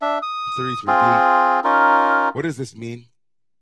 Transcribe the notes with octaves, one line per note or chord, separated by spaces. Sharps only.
D4 E5
D#6
C4 F4 G#4
C#4 D#4 F4 A#4